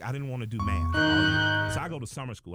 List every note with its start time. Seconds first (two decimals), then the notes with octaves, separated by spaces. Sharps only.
0.60 E2 C#6
0.94 G#2 D#3 D#4 F#6 G6